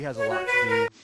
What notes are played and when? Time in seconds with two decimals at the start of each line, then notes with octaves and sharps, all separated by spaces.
0.17 C#5
0.30 F#4
0.45 B4
0.67 A#4